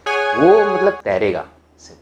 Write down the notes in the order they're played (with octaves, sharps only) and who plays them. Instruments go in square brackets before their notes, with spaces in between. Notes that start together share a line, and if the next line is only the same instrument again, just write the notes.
[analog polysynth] G#4 C#5 F#5 G#5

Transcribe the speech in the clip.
वो मतलब तैरेगा।